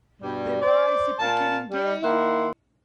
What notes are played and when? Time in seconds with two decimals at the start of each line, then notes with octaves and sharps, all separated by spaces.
0.22 G2 B2 G3
0.62 C5 D5
1.19 A#2 F5 A5
1.71 G3
2.03 D#3 A#3 E4 F#5 C6